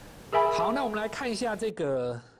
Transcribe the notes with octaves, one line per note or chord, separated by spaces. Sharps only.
G#4 A#4 E5 G#5 B5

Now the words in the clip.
好，那我们来看一下这个